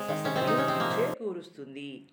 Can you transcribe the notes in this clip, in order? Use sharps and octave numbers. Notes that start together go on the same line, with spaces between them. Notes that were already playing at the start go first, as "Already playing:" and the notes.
Already playing: G#3 C4
D#3
C3 C#4
C4
C3
D#4
G#3 C#4
C4
F3
A#3
C3